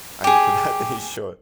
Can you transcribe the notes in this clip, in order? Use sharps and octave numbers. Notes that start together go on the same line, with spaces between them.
G4 G#4